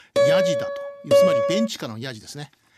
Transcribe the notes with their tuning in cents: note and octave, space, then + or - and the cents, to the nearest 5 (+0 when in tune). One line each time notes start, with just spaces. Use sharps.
C#5 +30
C#5 +20